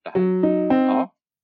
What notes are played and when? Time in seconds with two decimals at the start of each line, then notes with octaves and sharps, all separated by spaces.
0.15 F#3
0.43 D#4
0.70 C4